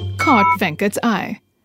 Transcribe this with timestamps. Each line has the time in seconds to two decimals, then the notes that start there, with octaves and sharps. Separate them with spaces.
0.21 E6 C#7
0.35 B5